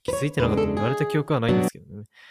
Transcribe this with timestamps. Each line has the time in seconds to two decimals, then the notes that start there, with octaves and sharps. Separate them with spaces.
0.08 B4
0.13 C#5
0.39 E2 C#3 G#3 D4 B4
0.57 A4
0.77 G#4
1.49 B2 F#3 B3 D4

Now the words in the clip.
気づいてなかったと言われた記憶はないんですけどね。